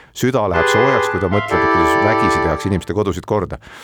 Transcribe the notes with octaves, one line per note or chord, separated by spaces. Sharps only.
G4 G#4 B4 A5 C6
E5 F5 C6
E4 G4 A4 D5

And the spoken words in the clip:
süda läheb soojaks, kui ta mõtleb, et kuidas vägisi tehakse inimeste kodusid korda.